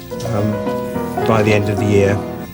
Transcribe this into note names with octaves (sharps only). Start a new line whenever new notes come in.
F#1 B4
C#5
G#3 C#5
B4
B2 B4
E2 A#4
F#4
F#1 G#4
G#3
B2 F#4
E2 E4
F#4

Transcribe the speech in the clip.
Um, by the end of the year,